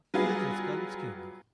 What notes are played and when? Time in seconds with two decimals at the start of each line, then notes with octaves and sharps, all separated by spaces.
0.14 F#3 G3 B3 F4 G#4